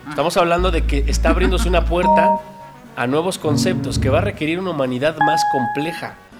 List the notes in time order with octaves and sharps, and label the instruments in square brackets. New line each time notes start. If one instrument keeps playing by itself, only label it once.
[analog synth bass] A1
[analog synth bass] G3 [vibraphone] D#5 A#5
[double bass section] F2 A#2 C#3 A#3
G#1 D2
[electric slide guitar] G#5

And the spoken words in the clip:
Estamos hablando de que está abriéndose una puerta a nuevos conceptos que va a requerir una humanidad más compleja